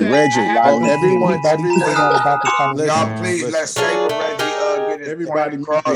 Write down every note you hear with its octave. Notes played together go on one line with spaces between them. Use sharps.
G#5 B6 F#7
B5 D#7 E7
A#5 E7
G#5 D#6 F6 F#6 E7
C6 D6 C#7 E7 F7
A2
F#3 D4 F4 G#4
A3
D#4 G4 G#4 A#4